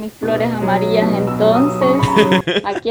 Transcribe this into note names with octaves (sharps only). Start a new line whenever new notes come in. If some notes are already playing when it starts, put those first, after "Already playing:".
B2
F#3
B2
E6
F#3
D#6
C#3 C#6
B5
A#5
F#3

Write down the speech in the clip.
mis flores amarillas entonces. Aquí